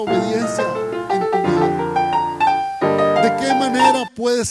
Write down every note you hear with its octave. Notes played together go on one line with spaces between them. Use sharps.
C2 A#2 A3 F5
D#5
C5
A4
F4
G4
A4
G4
F2 D3 F3 F4
A4
G4
A#4
G5
A#5
A5
G5
G2 D3 G3 A#3 D#5
D#5
F5
G5
A#5
A5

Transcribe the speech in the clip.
obediencia en tu vida? ¿De qué manera puedes